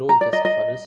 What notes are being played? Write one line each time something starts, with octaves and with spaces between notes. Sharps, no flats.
A#5
D5
D#5
D#5